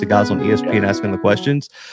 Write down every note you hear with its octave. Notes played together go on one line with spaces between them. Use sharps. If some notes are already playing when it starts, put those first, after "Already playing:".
Already playing: G#3
B3 B4
C#3
G#4
B3
E4 F#4
E4
E4
F#3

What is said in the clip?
the guys on ESPN yeah. asking the questions,